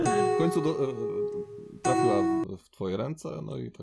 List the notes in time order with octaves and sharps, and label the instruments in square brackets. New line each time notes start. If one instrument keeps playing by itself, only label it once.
[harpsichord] F#4 [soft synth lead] G#4
[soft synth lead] E4 [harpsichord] F#4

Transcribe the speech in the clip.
w końcu do, e, trafiła w, w twoje ręce, no i tak.